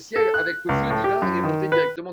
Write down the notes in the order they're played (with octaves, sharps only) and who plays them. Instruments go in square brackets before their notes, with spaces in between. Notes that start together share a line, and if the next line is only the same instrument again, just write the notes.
[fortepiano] A4
F#6
C#2
A2
G4
F#2
D#3
B4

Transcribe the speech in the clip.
ciel. Avec le feu divin, il est monté directement